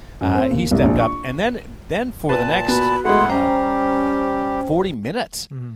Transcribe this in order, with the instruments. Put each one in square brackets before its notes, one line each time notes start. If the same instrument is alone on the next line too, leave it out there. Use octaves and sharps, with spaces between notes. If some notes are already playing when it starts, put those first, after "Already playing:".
[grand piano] F#2
C4
D#2
C2
A#1
C#6
[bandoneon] A#2 A5 [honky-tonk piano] B4
[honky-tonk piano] B3 [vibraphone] F#4 [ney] B5
[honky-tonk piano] G#3 A3 [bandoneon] B3 E4 F#5 [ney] C6
[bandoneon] G3 G4 [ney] C#4 [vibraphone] C5 G5 [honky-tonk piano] A#5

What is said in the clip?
Uh, he stepped up, and then then for the next uh, 40 minutes